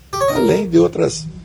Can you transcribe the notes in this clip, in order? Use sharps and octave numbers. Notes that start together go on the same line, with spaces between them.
G4
C#5
D#5
A#4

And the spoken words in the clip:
Além de outras